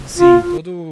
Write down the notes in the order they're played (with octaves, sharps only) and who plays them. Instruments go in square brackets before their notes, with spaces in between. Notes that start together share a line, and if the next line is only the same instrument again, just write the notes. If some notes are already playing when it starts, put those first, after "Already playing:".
[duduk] F4